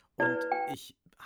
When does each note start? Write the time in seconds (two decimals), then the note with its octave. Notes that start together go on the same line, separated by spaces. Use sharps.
0.20 E4 B4 D5
0.52 G5